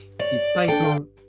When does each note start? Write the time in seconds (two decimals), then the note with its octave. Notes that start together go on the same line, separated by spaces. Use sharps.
0.20 C#5 D5
0.69 D4 A4 G5
0.84 F5